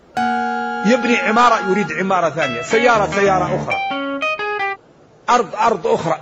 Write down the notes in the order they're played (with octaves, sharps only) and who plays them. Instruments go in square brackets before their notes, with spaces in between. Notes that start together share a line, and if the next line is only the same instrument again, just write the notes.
[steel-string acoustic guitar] A#3 [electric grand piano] F#5 [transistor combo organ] G#5 [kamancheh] F6
[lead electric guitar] E5
C#4
D#2
G3
D#2
D2
G5
C#4
D#5
G#4
G4